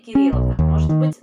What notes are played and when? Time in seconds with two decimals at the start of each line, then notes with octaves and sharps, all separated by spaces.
0.15 C#4
0.33 B1
0.59 D#2
0.89 D#3